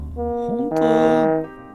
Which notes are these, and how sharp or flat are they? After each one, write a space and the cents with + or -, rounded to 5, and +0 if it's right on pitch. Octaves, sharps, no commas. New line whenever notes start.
A#3 +35
D#3 +40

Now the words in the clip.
本当